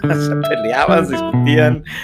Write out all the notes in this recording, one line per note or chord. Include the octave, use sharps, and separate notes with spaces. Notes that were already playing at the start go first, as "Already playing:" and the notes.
D3
E5
F#3
E4
B2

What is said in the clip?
Se peleaban, discutían,